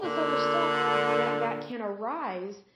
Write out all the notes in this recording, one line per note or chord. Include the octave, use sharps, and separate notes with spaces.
A#2 D3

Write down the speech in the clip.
this other stuff that, that can arise